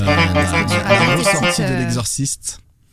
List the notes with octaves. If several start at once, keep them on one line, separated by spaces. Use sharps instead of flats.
D3
E3
D3
E3
F3
G3
E3
F3
G3
F3